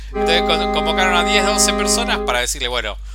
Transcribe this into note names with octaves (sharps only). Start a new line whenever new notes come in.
G#3 C4 G4 G#4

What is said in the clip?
Entonces convocaron a 10, 12 personas para decirle, bueno,